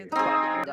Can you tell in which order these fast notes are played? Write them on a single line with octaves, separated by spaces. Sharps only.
D#4 C4 G#4